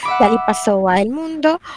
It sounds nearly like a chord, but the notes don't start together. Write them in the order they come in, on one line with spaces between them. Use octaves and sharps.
B5 D6 E5 F#5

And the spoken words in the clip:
dali pasou a El Mundo,